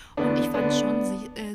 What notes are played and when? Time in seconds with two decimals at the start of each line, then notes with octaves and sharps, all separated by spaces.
0.17 E2 D3 B3 D4
0.54 D3 B3 D4